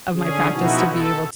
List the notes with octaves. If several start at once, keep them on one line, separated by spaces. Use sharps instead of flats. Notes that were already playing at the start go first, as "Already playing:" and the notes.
D3 C#4 G#4
B2 F3 B3 D#4 E4 F#4
A4